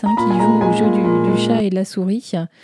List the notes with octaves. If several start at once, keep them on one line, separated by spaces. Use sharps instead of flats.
A#5
A#2 B5
G#5
G#3 A#5
G#3 G#5
A#2
A#2
G#3